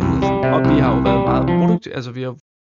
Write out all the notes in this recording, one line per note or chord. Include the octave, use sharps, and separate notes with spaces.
C2
G3
C3
C2
C2
G3
C2
F3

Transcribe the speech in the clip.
Mm. Eller sådan. Og vi har jo været meget produktive, altså vi har